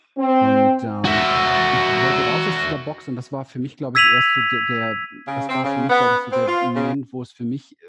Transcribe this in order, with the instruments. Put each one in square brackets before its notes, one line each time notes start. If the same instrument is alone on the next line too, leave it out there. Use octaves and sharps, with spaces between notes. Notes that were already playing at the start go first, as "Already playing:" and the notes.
[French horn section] C4
[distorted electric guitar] F#4 E5
[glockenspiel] E6 G#6 B6 D#7 F7 F#7
[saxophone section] C#3
C4
C#3
B3
C4
F4
C#3